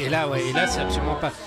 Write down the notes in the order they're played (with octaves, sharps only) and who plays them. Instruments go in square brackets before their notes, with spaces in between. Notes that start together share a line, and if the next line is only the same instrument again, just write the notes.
[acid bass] B2
F4
[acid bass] B3 [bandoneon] F#5 G5
[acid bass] B1 [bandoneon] F#2
[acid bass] C#2
[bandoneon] D3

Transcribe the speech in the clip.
Et, et là, ouais, et là, c'est absolument pas,